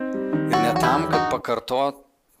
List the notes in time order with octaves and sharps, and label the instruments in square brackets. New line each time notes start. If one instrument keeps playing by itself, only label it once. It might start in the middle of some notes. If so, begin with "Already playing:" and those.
Already playing: [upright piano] C4 D#4
G3
D#3
[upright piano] F#3 [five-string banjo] F#4 A4
[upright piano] E2 [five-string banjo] F#4
[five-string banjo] E4 G4
[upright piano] E2
[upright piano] G2 [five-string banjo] D#4 F#4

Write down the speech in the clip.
Ir ne tam, kad pakartot,